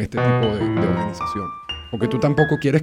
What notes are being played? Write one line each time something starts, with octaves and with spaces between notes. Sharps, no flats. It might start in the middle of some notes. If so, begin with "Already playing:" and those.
B2
F#7
A2
F2
A#5
D6
F7
A3
G#6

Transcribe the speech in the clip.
este tipo de, organizaciones. Porque tú tampoco quieres